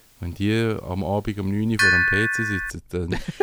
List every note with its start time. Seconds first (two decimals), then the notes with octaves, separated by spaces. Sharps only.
1.79 C#6 F#6 G6 A6 B6 D#7